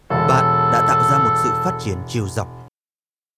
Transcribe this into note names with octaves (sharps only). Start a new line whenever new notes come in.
E1 A4